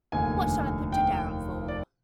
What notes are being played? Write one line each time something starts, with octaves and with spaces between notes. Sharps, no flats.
F1 D#2 D3 G#5
G5
D5